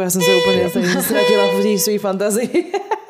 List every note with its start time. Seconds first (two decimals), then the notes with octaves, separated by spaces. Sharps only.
0.21 B4
1.14 B4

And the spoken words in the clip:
já jsem se úplně ztratila v té své fantazii.